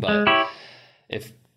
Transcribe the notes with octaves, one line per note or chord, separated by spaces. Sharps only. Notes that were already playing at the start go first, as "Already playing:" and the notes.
G#3
E4 G4 C#5